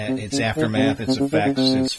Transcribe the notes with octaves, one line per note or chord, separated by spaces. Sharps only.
C3
C#3
D#3
C3
C#3
C3
C#3
D#3
C#3
C3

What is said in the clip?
its aftermath, its effects, its